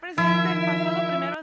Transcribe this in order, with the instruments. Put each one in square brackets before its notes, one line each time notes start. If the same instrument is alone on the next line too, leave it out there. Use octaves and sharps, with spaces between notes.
[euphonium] D#3 [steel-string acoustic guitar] F3 [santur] E4 [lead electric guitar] E5